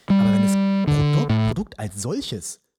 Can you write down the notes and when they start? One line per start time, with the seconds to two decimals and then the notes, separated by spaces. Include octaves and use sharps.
0.10 G3
0.87 D3
1.29 A2